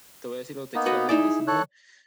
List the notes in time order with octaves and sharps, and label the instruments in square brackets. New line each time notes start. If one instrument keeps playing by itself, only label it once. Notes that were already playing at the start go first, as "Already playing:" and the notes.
[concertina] A#3 B3 D#4
[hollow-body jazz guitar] F#4 B4
[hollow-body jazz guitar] D#4 E4 D5 [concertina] G#4
[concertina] A4 C#5 F#6